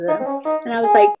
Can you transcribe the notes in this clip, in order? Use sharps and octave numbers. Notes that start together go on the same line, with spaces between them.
D#4
C4
C#4
D#4
G#4